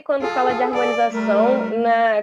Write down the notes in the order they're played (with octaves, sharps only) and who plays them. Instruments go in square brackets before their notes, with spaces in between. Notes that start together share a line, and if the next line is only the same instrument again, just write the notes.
[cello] F4 [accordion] G#4 A4
[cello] D5
[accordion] G3 A#4 [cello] A3